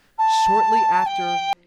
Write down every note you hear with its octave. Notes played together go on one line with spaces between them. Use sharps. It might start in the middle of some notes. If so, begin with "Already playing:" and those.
A5
G5